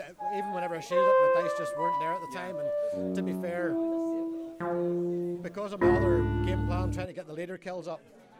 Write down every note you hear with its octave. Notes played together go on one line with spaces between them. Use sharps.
G#5
C5
D5
B5
D5
F#2
E4
F3
C2 G#2 A3 C#4 D4 F4